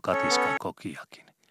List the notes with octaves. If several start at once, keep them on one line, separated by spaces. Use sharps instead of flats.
C#4 A4 C#5
B3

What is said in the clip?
katiskan kokiakin.